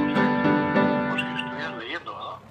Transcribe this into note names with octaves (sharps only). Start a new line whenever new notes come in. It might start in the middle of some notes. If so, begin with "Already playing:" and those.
Already playing: D3 G3 B3 D4
D3 G3 B3 D4
D3 G3 B3 D4
D3 G3 B3 D4